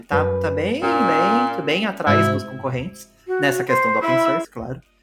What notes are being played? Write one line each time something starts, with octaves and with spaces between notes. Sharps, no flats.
F#2 B4
A#2 C#4
G#2 C3 E4 F#4
F#4
C5
E4 E5 B5